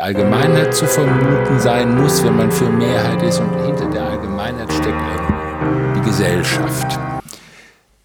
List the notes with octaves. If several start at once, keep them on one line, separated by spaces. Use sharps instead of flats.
C2 B2 C5
G4
G#4
G4
B4
C2 B2
F2 D3 F3 G4
G#4
G#4
D5
F2 D3 F3 C5
D#2 D#3
D#2 D#3
C2 C3 D#3
C2 C3 D#3
G5